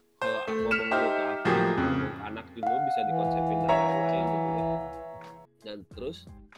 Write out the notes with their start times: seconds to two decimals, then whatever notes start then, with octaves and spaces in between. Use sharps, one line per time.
0.22 C5
0.47 A3
0.71 F6 B6 C#7 E7 F7
0.91 D#4 G4 C5 E5
1.45 A2 F3 F#3 A#3 G4 G#4
1.77 F2 C#3
2.63 F5 F#5
3.06 E3
3.69 C#5 E5 A#5